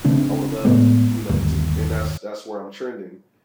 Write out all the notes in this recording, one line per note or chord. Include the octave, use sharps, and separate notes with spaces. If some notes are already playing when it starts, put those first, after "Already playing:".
C#3 A3 C4 D4
A2 G#3 A3 B3
G1 D#2